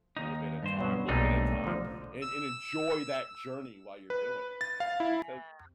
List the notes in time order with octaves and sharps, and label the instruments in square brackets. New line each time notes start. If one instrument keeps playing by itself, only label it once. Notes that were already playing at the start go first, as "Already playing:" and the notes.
[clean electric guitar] D#2 D#4
G2 C5
[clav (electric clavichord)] B2 F#3
[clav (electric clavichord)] B1 A#2 G3 [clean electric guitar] A3 D4 D#4
[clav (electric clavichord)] D3 F3
[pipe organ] E6
[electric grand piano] B4
A6
F5
E4